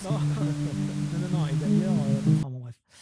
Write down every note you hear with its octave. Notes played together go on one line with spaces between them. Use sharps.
D3
D4
G3
D3
D#3
G#3
C3
D#3